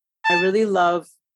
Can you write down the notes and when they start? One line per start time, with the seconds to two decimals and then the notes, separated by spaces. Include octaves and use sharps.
0.25 A5